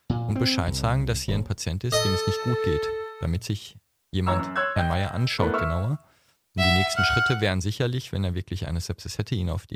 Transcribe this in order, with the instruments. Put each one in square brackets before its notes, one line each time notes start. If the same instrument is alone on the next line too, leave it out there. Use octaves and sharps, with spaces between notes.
[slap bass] A#2
C4
C2
D#1
[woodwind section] A4 [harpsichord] D#5
[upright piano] A1 E3 C#5 A#5 E6
F#2
C#5 C6 E6 F#6 G#6
D#5 G5 G6
A3 B3 D4 E4 A#4 B4
E5 C#6 E6 F6
[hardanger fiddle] E5 [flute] F#5
[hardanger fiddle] F#5 [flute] F6